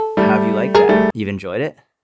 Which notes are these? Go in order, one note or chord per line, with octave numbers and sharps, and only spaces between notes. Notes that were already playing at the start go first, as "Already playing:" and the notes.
Already playing: A4
G3 A3
G#4 A#4
G3 A3